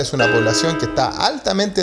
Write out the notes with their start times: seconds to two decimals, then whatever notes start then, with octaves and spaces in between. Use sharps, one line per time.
0.19 D#4 E4 G#4 C5 G6 E7 F7